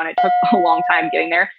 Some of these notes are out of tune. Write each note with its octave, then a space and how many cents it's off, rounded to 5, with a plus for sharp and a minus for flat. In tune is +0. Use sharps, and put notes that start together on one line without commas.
F5 +45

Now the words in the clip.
And it took a long time getting there.